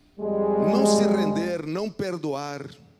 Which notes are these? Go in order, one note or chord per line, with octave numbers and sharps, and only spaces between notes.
F2 G3 G#3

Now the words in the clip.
não se render, não perdoar,